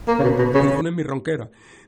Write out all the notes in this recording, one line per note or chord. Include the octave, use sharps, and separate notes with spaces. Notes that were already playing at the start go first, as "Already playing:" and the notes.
A#3
C#3
B2
B2
C#3